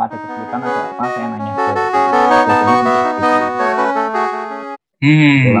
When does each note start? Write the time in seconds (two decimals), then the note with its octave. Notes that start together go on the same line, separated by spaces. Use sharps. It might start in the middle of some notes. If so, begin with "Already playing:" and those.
0.10 D#4
0.28 B3
0.48 G#4
0.65 C#4 B4
0.84 F#4
1.02 F#4 D#5
1.21 C#4
1.39 C#4
1.57 F#4 A4
1.75 F#4 A4
1.93 C#4 G#4
2.12 B3 A4
2.30 D#4 C#5
2.49 B3 A5
2.67 F#4 C#6
2.85 B3 E5
3.04 D#4
3.22 B3 D#5
3.41 F#4
3.59 A3 C#5
3.77 C#4 B4
3.95 A3 A4
4.14 F#4 G#4
4.32 A3
4.50 C#4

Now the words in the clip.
ada kesulitan ada apa saya nanya ke ini. Jadi belajarnya by doing di situ. Hmm.